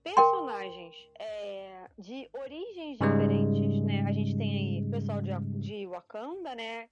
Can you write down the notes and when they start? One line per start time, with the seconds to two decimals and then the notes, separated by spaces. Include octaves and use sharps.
0.17 A#4 G5 C6
3.01 G#2 C#3 G3 G#3